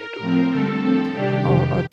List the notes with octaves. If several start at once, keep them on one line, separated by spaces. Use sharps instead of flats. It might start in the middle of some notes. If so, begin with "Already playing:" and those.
Already playing: A#4
A2 F3 C4
G2 D3 A3 C4 A4
A2 F3 C4
C3 D#3 G3 D4 G4
F2 C3 D#3